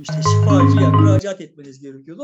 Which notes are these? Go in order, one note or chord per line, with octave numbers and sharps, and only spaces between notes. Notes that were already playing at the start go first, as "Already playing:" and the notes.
D#3
G#2
D#3
C#4
G#2 C4
D#3 C4
G#2 D#4